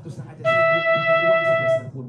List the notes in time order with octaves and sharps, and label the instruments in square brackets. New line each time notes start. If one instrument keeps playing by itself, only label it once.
[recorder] E5